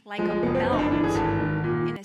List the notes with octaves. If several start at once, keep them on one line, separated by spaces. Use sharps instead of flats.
F3 G#3
G#3
F#1 B3
C4
G1
D#4
D4
E3 D4
G#4
G#1 A4
D#3
A#2